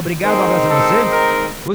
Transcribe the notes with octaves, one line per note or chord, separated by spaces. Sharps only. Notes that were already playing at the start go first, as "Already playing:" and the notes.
D#3 G#3 C4 D#4 G#4
A4
A#4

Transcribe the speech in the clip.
obrigado, um abraço a você. O